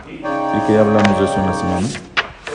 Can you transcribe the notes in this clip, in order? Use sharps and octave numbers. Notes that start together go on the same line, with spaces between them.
C#3 D#4 C#5 D5 G5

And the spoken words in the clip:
sí que ya hablamos de eso en la semana.